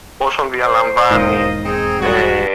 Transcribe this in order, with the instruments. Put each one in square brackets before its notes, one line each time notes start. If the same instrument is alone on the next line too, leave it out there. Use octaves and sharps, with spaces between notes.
[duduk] C5
[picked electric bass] E1 D#2 G#2 [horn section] F4 A#4 D#5
[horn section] C4 D#4 [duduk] G#4
[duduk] G3 [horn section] F#4